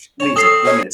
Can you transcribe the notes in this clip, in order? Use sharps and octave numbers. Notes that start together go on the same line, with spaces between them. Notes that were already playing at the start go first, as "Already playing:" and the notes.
C#5 A5
C4 A4 D#6 C7
C#5